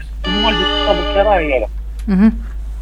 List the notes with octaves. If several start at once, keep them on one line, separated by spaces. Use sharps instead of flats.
D4 G#4 D5